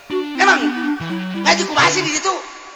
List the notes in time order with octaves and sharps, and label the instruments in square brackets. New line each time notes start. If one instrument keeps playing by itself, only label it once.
[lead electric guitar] D4 [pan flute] F#4
[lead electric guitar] C4 [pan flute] E4
[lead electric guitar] B3 [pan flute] D4
[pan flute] E4
D4
[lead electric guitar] E3
[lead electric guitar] F#3 [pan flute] E4
[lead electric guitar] G3 [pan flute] E4
[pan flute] G4
[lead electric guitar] C3
[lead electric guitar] D3 [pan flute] B4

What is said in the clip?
emang ngaji ku masih di situ?